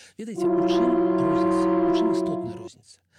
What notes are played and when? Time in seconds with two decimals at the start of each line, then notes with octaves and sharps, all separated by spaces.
0.38 F#3 E4 F4